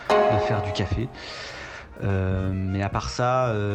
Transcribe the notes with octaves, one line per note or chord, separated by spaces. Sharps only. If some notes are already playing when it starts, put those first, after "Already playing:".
G#3 F4 F#4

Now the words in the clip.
de faire du café. Mais à part ça,